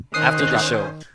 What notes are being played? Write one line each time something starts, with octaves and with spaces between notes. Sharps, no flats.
D#3 C#4 C5 D#6 F#6 C7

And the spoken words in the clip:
after the dropped- show.